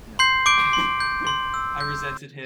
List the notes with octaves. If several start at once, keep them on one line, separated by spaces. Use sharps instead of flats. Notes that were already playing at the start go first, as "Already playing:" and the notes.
C6 G6 C7
D6 G6 D7
C6
G6
C6
E6
G6